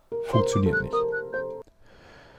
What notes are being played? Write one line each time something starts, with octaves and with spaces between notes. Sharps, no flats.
A#4
C5 C6
A#4
D6
A4
F#6
A#4 D#6
F#6
C5 G6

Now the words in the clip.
funktioniert nicht.